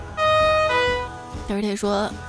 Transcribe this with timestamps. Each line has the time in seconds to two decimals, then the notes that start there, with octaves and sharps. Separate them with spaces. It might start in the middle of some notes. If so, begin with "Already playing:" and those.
0.19 D#5
0.69 B4